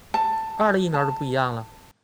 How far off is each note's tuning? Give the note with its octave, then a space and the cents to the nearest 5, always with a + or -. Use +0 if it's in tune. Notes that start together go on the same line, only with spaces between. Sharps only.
A5 +10
A5 +15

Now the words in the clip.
二类疫苗就不一样了，